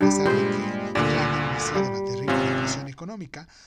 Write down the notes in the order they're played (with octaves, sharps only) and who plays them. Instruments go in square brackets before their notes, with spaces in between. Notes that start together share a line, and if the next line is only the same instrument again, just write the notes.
[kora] G2 G3
[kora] A#2 C5 [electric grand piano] G3 G#3
[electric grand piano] D2 A#2 D3 [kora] D5
[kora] G3
[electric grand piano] G#1 C3 [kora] C#4 F4